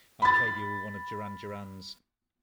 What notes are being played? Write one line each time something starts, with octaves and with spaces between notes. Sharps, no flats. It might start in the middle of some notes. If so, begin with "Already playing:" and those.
B5 A6